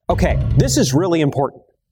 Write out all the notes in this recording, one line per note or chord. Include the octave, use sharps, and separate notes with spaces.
G#2
D#3
C3
A2
C3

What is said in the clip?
Okay, this is really important.